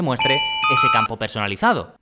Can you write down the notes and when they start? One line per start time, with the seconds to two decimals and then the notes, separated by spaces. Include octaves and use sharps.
0.19 A5 D7 F#7
0.63 D#6 D#7
0.77 E6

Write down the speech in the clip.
muestre ese campo personalizado.